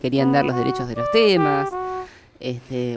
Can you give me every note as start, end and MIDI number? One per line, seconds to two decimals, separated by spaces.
0.18 0.51 59
0.51 0.82 66
0.96 1.26 74
1.36 1.67 67
1.71 2.02 66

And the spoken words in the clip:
querían dar los derechos de los temas. Este,